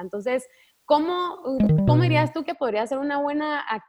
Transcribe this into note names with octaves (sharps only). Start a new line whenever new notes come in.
G#3
D#3
G3
B2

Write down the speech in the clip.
Entonces, ¿cómo, cómo dirías tú que podría ser una buena